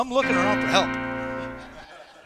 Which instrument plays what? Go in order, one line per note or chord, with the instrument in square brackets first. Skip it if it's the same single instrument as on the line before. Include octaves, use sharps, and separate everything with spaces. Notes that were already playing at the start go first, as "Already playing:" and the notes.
[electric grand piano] A#1 C4 G6 A#6 C7 D7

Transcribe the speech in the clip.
I'm looking around for help.